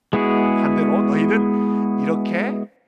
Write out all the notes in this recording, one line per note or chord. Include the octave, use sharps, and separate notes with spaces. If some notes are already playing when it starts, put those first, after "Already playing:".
G#3 B3 E4 F#4 G#4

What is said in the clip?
반대로 너희는 이렇게